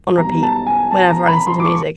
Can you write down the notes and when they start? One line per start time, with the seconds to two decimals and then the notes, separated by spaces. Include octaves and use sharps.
0.17 B1 B2 G3 A#5
0.43 A5
0.66 G#5
0.91 A5
1.09 A#5
1.28 B5
1.47 C6
1.60 D6
1.65 C#6